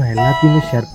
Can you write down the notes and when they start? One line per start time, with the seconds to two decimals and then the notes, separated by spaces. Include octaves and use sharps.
0.17 E5 F#5 B5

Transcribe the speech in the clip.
நான் எல்லாத்தையுமே ஷேர்